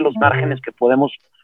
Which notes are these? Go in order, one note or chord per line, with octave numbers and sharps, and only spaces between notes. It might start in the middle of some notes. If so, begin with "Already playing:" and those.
A3
G#2
C3